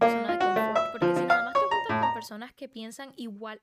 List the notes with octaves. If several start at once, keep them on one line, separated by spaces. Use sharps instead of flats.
A#3
F4
F#4
A3
E5
F3
F3
F5
C#5
A#5
A2
A#5